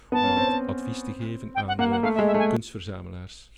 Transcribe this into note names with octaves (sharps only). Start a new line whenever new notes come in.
B3 A5
C#4
C4
C4
G5
F#5
A#3 F#5
F#5
A3 F5
E5
G#3
E5
A3 G#5